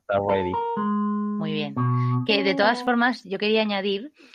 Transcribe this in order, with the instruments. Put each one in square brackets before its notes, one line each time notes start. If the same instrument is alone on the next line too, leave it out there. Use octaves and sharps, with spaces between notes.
[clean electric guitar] A4
A#4
G#3
B2
C#4
B3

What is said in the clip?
Está ready. Muy bien. Que de todas formas, yo quería añadir